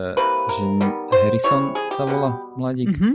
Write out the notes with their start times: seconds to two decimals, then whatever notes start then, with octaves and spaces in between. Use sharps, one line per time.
0.17 C3 E3 G3 A#3 B4
0.49 A#4
0.81 D#3 G3 B3
1.12 C5
1.44 C3 E3 G3 C#5
1.75 G#4
1.91 G4
2.07 B2 G3 B3